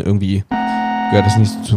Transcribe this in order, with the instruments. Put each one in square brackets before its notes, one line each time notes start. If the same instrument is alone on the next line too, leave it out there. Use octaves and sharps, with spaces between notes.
[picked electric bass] A3 C4 [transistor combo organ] F#5 A#5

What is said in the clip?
irgendwie gehört das nicht zu